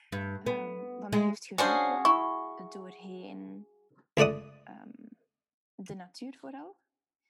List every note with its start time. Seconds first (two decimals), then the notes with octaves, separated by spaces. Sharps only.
0.12 G2
0.46 B3
1.12 G#3
1.58 C#4 D4 F#4 G#4 C5 F5
2.05 E4 C#6
4.17 C#2 A3 D5 F#5 D#6